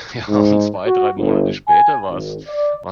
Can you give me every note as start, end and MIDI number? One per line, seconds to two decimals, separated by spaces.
0.29 0.68 44
0.86 1.10 66
1.18 1.50 31
1.68 1.99 80
2.10 2.37 32
2.48 2.77 74